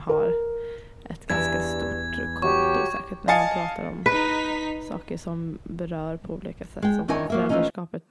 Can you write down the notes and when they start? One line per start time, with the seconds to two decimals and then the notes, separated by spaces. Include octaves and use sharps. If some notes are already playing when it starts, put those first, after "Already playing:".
0.09 A#4
1.30 E2 G2 E3 A5 G#6
2.42 F#3 G4 C#6
3.28 D#5 F5 G#5 A5 A6 C#7
4.06 D#4 B4 B6
6.82 G#3 G5
7.08 E2 D#3 D4 E4 C#5 G#5
7.30 F#3 A#3 E5
7.49 E3 F3 G#3 A3 C#4 D#4